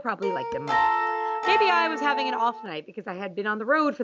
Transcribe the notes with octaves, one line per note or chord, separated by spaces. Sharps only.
A#4
F4 A4 G#5 A#5
A#3 F#4 A4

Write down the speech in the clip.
probably like them more. Maybe I was having an off night because I had been on the road for